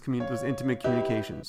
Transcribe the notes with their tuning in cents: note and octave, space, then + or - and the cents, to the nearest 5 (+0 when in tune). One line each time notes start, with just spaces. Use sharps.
C#5 +0 F5 +0
E4 -45 G4 -10 B4 -5